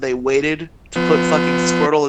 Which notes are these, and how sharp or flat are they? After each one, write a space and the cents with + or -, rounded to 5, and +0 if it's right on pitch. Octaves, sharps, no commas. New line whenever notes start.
F3 -5 B3 +30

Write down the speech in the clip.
they waited to put fucking Squirtle